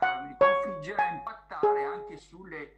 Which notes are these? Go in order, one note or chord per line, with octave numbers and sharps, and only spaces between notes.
F#5
C#5
G#5
G#4